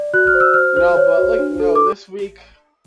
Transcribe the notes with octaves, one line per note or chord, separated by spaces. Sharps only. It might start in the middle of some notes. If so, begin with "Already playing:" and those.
Already playing: D5
F#4 F#6
F6
C5
E6
C5 F6
C5
C#5
F#4
D4
A4
D6